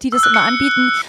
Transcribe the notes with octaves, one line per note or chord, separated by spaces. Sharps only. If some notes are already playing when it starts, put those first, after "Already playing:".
E6
F#6
C#7